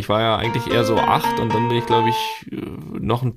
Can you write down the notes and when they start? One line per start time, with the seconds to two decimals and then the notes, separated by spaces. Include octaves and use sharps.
0.17 A3
0.44 C3 A#3 A#4
0.70 C3 C4 C5
0.97 C3 A#3 A#4
1.23 C3 A#3 A#4
1.50 C3 A#3 A#4
1.77 A3
1.90 A3 A4
2.03 A3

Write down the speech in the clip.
ich war ja eigentlich eher so acht und dann bin ich, glaube ich, noch einen